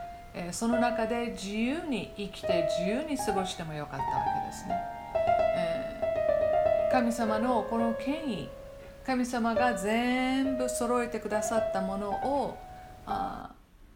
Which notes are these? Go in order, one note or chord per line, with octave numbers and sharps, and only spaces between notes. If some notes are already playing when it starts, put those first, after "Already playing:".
Already playing: F5
E5
D#5
E5
G#5
G5
F#5
A#5
A5
G#5
G5
F5
E5
F5
E5
E5
D#5
D5
D#5
F5
E5
D#5
D5
C5
C#5
C5
C#5
C#5
D5
D#5
E5
F5
E5
G5
F#5
G5